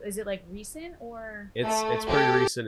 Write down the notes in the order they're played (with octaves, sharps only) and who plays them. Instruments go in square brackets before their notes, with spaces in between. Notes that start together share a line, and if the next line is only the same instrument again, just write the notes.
[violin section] A3
G4 A4